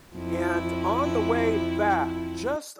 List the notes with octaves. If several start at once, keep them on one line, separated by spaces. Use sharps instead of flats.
F2 E4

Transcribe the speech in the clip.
and on the way back, just